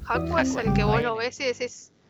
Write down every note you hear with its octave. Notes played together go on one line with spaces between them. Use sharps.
E2 E3 F#4 D5 E5 D#6
C4
G#1 C#3 G3 G#3 G5 D6
C#2 B2 D#5 F#5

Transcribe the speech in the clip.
Haku, es Haku el es que vos lo ves y decís,